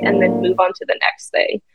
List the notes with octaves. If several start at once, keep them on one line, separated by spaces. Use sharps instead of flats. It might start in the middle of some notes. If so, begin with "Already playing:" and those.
Already playing: A2 F#3 A#3 D4